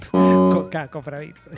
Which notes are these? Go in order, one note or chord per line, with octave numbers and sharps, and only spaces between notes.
F#2